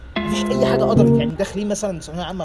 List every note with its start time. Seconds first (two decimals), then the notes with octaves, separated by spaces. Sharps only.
0.16 G#3 F4 E5
0.51 C3
0.96 C#3 A#3 A#4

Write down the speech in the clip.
مفيش أي حاجة قدرت يعني داخلين مثلا ثانوية عامة.